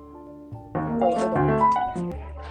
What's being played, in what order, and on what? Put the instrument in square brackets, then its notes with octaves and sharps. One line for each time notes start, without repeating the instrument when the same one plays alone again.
[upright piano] D#2
A#3
F5
A3
D2
A3
B5
F#5
F3